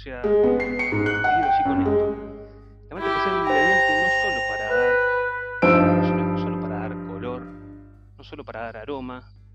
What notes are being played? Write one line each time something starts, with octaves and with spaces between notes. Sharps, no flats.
G#3
B3
C7
C#7
G#2
F#6
F#5
G5
F#2
G#3
E4 G4
C5 G5 A#5
B4
G2 F3 D#4 C5 E6 D7